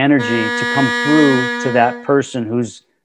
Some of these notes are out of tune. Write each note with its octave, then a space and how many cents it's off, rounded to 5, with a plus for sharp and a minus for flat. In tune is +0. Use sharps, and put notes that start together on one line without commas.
B3 -45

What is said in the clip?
energy to come through to that person who's